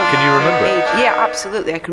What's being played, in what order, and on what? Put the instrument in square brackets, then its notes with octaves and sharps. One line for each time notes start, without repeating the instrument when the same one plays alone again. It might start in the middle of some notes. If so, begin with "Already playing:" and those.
Already playing: [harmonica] D4 F4
B3 D#4
B3
A#3 D4
B3 D#4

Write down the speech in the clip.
of Can that you kind of remember it? age. Yeah, absolutely. I can